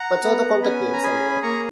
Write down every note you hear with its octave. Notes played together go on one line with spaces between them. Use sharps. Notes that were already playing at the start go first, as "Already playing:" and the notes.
Already playing: F#5 A#5
B3
C#4 G#5 B5
A#5
G#4 G#5 B5
A#3 A#5 C#6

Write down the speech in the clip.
まあ、ちょうどこの時、その、